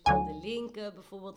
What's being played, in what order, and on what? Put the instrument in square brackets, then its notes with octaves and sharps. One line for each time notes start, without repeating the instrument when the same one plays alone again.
[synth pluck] D2 D3 F#3 G#5